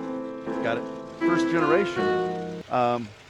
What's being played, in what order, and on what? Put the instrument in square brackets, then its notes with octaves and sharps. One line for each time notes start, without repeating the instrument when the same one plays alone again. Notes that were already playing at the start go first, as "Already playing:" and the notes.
Already playing: [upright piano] E3 A3 C4
E3 A3 C4
[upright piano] E3 A3 C4 [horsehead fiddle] E4
[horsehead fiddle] F4
[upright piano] G#2 F3 A#3 D#4 [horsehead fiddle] F#4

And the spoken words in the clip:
got it. First generation, um,